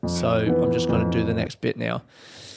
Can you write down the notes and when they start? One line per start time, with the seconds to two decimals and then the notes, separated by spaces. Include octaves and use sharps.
0.03 F2
0.46 E3 B3
0.89 F2